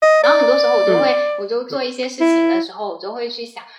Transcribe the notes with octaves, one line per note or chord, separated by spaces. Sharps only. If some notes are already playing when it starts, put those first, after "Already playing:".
D#5
D5
E4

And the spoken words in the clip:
然后很多时候我就会，我就做一些事情的时候，我就会去想，